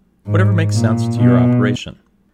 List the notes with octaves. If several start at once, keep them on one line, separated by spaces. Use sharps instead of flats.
G#2
A#2
B2